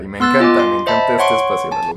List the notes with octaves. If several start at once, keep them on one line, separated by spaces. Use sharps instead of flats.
B3 C6 E6 F#6 A6
F4 D#5 G#5 D6
C6
C5 D#5 E5 A5 B5
C#5 F#5 C6 C#6 D7
G#5 A5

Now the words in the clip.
Y me encanta, me encanta este espacio, Lalo.